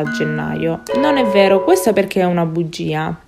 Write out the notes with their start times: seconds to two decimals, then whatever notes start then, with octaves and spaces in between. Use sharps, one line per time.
0.05 A#3 F#6
0.89 A4 C#5 B5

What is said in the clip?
a gennaio. Non è vero, questa perché è una bugia?